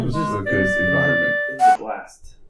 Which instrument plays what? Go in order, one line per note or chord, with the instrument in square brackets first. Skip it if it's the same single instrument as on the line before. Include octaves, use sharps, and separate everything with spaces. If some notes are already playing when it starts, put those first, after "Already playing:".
[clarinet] G#3
D5
[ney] F#5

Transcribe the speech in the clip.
it was just a it good it was a- environment. It was, a, blast.